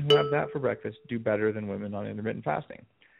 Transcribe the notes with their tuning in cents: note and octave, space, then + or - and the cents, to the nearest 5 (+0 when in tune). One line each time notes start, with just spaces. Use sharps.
A4 -10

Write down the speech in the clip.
who have that for breakfast do better than women on intermittent fasting.